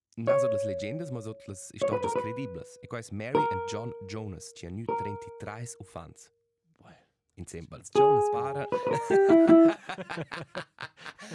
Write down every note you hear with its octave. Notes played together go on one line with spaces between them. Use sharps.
C#5
C#5
B4
A#4
B4
A#4
A#4
G#4
B4
B4
A#4
G4
E4
E4